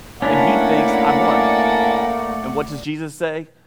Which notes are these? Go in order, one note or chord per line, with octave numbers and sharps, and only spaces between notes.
A3 A#3 C#4 D4 E4 D5 F#5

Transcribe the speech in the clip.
and he thinks, I've won. And what does Jesus say?